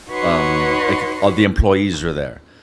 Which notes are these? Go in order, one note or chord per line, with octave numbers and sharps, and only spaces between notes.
D#4 F#4 B4 C#5 F#5 C6